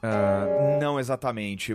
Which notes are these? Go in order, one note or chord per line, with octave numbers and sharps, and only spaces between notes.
G3 G#3 C#4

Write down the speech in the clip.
Ah, não exatamente.